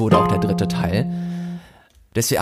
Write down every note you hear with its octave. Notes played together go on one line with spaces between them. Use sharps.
F3 G#4 C6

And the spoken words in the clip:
wurde, auch der dritte Teil. Deswegen,